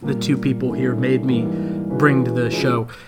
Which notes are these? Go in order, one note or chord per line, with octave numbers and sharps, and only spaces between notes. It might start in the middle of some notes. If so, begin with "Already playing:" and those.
A#2 G3 A#3
D3 G3 A#3 C#4 E4
G#2 E3 G3 A#3
E3 G#3 C#4 F#4 B4
C#3 F3 G#3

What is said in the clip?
the two people here made me bring to the show,